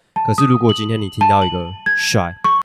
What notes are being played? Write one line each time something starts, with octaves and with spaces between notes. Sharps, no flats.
A5
D#6
F#7
A5
F#7
G#6
C#6